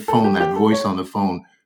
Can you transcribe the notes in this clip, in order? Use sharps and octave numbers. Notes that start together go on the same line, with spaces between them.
A4
G4
G4
A4
C#5